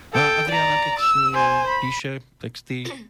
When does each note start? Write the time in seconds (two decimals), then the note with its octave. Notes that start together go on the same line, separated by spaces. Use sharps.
0.13 A4 G5
0.48 D5 A#5
0.99 E6
1.34 C5 G#5
1.68 B5